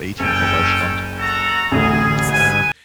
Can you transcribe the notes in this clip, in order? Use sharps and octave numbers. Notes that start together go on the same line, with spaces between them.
F#1 C#4 A4 G5
F#4 A4 A#5
A1 D2 G#4
B4 G#5